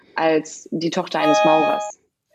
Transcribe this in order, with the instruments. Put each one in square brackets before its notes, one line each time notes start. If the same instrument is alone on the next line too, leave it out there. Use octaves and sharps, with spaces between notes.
[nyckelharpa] D#5 G#5